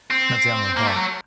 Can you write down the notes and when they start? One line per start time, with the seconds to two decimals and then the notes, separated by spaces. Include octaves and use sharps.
0.11 C4
0.77 A#3
0.87 A3
0.96 F#3